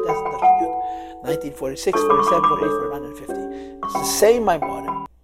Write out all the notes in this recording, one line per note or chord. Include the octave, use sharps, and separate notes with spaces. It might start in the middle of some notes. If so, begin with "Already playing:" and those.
Already playing: F#4 A4 C#5
G5 B5
G5 B5
F#5 A5
E4 B4
E4 B4
D4 A4 C#5 A5 C#6
B5 D6
C#6
B5 D6
B5 D6
D4 A4 C#5
C#4 G4 C#5
C#6
C#4 G4 C#5 G5 B5
C#4 G4 C#5 G5 B5
B5